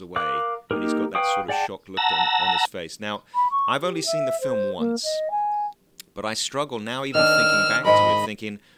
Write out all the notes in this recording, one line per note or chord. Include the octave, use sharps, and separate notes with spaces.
A#4 F5 D6 F#6
A#3 D4 D#4 G4 A#4
B4 F5 G5 C#6 D#6
G#4 D5 F#5 G5 A5
F#5 A5 A#5 E6 A#6
B5
C#6
G4
E5
C5
A#3
D#5
G#5
D#3 D4 E6 F6
G#2 G#3 A#4 D#5 B5